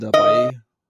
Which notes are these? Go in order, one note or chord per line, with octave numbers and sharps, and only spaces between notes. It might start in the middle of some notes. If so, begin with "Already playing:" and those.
D#5